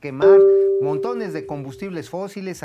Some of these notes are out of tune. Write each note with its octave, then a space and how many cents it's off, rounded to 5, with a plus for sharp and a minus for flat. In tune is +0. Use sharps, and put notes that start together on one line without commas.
G4 +0 D5 +0